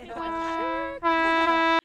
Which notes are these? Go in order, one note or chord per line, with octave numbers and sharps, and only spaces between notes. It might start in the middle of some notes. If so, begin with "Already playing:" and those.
E4
E4
E4